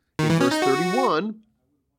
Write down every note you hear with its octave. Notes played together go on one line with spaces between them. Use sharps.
D#3
E3
C#4
D#4
F#4